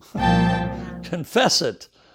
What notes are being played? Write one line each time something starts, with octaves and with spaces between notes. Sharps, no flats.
C2 A#2 F3 G5 A5